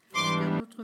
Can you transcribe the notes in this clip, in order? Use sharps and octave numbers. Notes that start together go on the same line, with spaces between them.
G#2 E3 G3 B3 D4 C6 D6